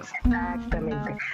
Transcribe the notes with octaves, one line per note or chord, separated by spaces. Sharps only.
B3
A#3
A3
G#3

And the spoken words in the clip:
Exactamente.